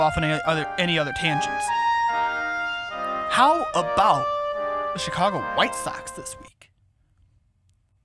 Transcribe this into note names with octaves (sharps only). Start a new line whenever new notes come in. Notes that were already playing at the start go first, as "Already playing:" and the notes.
Already playing: F5
G#3 D4 G4 G5
G#3 D4 G4 G#5
A#5
A#3 D#4 G4 F5
G3 C4 F4 D#5
A#3 F4 D5
G#3 D4 G4 D5
C5
G3 A#3 D#4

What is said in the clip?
off on any other any other tangents. How about the Chicago White Sox this week?